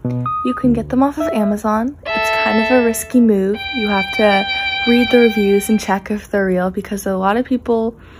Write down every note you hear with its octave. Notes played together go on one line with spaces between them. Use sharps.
B2
D#6
D2
E5
A4 E5
G5 D7